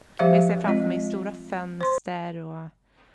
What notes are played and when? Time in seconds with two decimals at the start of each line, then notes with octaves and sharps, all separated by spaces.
0.19 F3 G4 C5 E5 F5
0.66 G#3 C4 F4 D#5
1.81 C5 C6